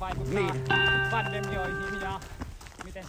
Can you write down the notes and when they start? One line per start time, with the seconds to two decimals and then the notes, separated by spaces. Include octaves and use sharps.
0.12 C3
0.71 G4 A#5